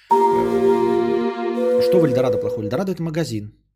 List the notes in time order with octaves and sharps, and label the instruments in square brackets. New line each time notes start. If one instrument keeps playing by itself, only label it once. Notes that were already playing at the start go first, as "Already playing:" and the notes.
[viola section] A#3 F4 [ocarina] G4 [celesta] A#5
[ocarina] B4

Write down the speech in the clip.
Э, что в Эльдорадо плохое? Эльдорадо это магазин.